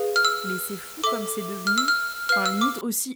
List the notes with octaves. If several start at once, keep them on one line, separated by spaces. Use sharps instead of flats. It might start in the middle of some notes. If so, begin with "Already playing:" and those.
Already playing: G#4 B4 F5
F6
E6
A4 E5 D6
F6
E6
F6
B4 F5 F6
E6
D6